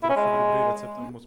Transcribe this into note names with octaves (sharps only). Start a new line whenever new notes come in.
E4
C#4
G#3